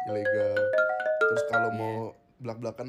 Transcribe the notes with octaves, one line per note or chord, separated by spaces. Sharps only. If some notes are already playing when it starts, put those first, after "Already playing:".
Already playing: F#5
C5
C5 G#6
C5
C5 F#6
D#5 F6
F#5
F#6
D#5
A4 F6
D5
F5 F6